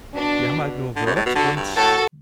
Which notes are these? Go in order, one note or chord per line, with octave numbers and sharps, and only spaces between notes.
B2 D4
D3
F#2
A2
B2
D3 F#4 A4
G2
A2 F#4 A4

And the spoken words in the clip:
die haben halt nur Word und